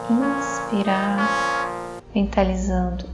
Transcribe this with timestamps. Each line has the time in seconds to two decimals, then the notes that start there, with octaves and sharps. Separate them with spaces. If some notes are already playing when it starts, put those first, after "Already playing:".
Already playing: A#2 F3
0.21 C#4
0.84 A#2 F3 D#4
1.18 C#4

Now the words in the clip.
inspirar, mentalizando